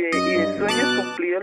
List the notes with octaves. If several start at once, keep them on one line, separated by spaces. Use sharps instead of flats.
F#2 D#5
G2
F#1
B2 A5 D6 F#6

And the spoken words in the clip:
de, y de sueños cumplidos